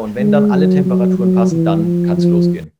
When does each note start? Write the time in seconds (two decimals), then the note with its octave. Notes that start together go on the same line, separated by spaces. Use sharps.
0.19 G#3
0.53 F#3
0.86 F#3
1.18 F#3
1.51 E3
1.84 F3
2.17 F3